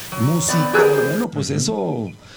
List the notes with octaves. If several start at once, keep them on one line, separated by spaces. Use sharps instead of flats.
F#3
B3 C4 D5
G4 G#4 A#4 B4
C5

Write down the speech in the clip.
música, y bueno, pues eso, eh,